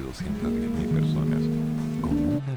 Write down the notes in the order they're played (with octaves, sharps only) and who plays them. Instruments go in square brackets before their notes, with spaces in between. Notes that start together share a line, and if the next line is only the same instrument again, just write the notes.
[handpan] F#3
G#3
A#3
G#3
F#3
D#3
F#3
G#3
A#3
B3
D4